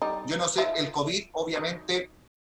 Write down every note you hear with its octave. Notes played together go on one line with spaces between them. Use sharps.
G3 D#4
D#4 F4 E5
F#3 D#4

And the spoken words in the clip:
Yo no sé, el COVID obviamente